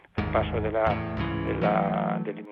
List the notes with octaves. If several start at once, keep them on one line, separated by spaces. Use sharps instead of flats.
G1 D#2 G#2
E2 A2
C#2 G#2 C#3 E3
E3 F#3 A3